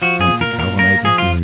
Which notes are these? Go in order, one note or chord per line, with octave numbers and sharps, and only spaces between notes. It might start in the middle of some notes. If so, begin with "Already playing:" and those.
F3 F#4
G#4
A#2
A#4
A#2
A#4
A#3 A#4
F3 G#4
F4